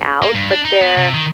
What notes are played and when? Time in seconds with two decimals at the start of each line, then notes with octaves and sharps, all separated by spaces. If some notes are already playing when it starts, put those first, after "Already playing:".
0.22 A#3
0.35 G2
0.51 D4
0.65 D#4
0.82 B3
0.97 C3
1.14 D#3